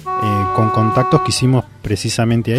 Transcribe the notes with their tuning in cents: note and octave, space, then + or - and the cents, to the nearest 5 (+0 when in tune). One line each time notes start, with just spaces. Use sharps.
F#4 +10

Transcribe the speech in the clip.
eh, con contactos que hicimos precisamente ahí.